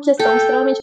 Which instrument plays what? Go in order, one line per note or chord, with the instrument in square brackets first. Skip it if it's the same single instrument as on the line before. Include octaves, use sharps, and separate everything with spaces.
[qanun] A4 [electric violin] G5